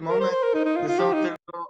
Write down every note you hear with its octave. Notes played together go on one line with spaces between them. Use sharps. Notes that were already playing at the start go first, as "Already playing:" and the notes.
A#4
C5
C5
A#4
D#4
D#4
F4
F4
G4
D#4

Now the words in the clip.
monet są tylko